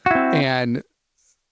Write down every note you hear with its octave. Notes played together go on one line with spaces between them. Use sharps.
C4 E4 F#4